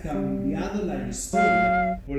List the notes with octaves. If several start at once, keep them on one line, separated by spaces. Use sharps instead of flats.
G3
F#3 F5